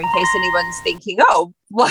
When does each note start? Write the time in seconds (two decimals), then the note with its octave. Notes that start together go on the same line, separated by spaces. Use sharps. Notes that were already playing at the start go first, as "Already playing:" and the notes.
0.04 A#5
0.14 C6
0.24 A#6